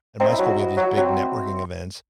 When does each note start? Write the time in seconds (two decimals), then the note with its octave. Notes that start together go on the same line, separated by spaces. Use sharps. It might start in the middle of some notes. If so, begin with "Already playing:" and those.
0.20 C4 D#4
0.32 E4
0.39 F#3
0.46 F#4
0.58 E4
0.77 F#3
0.97 F#3 C4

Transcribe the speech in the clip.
At my school, we have these big networking events